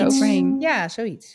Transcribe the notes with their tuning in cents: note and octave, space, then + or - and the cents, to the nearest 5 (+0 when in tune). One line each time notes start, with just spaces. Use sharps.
C#4 -45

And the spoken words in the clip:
eroverheen. Ja, zoiets.